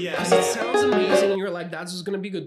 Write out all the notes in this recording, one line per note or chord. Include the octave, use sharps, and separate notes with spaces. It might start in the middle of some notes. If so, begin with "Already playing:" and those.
F3 C5
F#4 G#4 A#4 C#5 F#5
F4
G#4
G#3 F#4
C#4 F#4 G4 C5 D5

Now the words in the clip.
Yeah, Because yeah. it sounds amazing, Yeah. and you're like, that's what's going to be good.